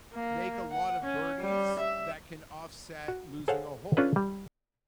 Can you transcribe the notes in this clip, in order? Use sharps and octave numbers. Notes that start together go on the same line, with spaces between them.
A#3
F#5
C#4
G3
E5
F#4
G#4 A4 C5 C#5 F5 F#5
C#4 D4 F4 A4 B4
G3